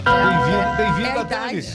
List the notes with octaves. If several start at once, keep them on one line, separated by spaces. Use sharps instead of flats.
C#2 B3 F5 B5 F6 G6